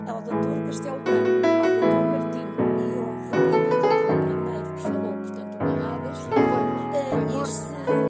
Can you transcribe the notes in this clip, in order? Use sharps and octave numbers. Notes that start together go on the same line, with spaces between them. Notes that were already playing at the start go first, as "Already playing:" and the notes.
Already playing: G#2 E3 A3
A2 E3 G#3
A2 G#3 B3 F#4
F#4
E4
F#4
A2 E3 G#3 B3 E4
E2 B2 F#3 A3
D#2 C#3 E3 B3 F#4
A4
B4
G#4
A4
F#2 D#3 F#3
G#2 F#3 C#4
F#2 D#3 G#3 B3
A4
E2 B2 A3 C#4 G#4
F#2 D#3 A3
D#3 A3 C#4 B4